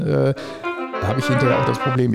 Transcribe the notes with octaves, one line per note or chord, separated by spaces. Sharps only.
C#3 E3 G3 B3 D#4
E4
F4
C4
B2 F#3 A3 C4
C4
D4
C#4
D4
C4
D#3 G3 B3 C#4
C4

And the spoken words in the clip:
äh, habe ich hinterher auch das Problem,